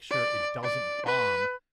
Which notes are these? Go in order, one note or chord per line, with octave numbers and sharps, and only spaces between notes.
D5
D5
B4